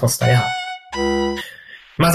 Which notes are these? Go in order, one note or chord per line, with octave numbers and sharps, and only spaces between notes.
F#5
C#2 B5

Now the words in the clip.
posso estar errado. Mas